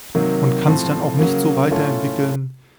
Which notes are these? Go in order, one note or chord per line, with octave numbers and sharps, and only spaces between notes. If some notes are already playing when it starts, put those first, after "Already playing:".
C3 D#3 F#3 A#3
A2 F3 C4
C#3 F#3 A#3
A2 A3 C#4 F4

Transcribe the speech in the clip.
und kann sich dann auch nicht so weiterentwickeln,